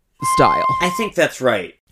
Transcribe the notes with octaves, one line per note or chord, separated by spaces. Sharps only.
C6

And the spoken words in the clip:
style I think that's right.